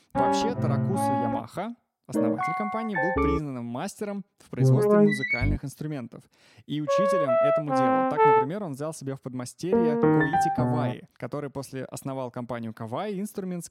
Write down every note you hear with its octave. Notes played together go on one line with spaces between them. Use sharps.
G3 C#4
A2 C3
C#4
A3 D#4 A#4 C#5 D5
F#5 C#6 C7
C5 G5 A5 A6 C#7
C#2 C#4 G#4 A4 D6 C#7
C3
G#3
G#3
B6
C#7
G1
C#5
E5
C4
A4
A#3
D#3
A6
G5
B2